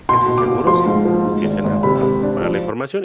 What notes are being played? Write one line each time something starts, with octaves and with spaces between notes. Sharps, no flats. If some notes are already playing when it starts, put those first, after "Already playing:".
B2 C6
B2
D6
B2
F3 C6
G#2
F3
G#2
G#1
G#1
C3 B5
C3
D4
F3